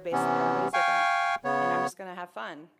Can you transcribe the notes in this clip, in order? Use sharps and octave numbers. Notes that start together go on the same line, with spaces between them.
C3 E3 B3 C#4
F5 G5 G#5 C#6
C#3 B3 C#5